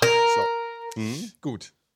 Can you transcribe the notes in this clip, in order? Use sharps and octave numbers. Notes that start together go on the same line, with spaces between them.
A#4